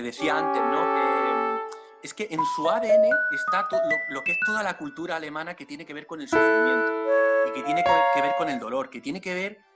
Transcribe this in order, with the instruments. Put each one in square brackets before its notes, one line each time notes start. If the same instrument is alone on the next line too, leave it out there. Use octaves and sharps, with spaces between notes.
[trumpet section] C#4 G4 G#5
[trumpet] A4
[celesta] B5
E5
D#5
F#6
D#6
E5
B6
E7
F#6
[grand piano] E4 A4 [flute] F#6
[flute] C#5
F5
[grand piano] C#5 A#5